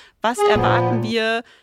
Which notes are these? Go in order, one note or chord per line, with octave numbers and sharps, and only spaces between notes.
G#4
A#2 F3 B3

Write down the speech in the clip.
was erwarten wir